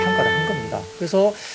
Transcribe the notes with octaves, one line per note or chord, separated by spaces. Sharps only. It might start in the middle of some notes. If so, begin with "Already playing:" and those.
Already playing: A4